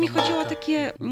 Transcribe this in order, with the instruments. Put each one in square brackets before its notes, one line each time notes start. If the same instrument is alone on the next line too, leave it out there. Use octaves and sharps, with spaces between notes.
[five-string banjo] D4 A#4 G#5 A5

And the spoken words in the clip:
mi chodziło o takie Mhm.